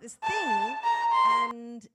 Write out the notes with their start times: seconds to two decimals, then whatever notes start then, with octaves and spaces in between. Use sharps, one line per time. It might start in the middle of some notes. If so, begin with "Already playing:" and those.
0.24 A5
0.83 A#5
1.12 C6